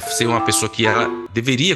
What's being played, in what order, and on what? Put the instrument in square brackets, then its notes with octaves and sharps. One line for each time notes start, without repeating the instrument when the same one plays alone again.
[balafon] A4 F5
[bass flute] E4
[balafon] G5 D6
[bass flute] F#4 [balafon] A4 A5 B5
[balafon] B3 F4 C#6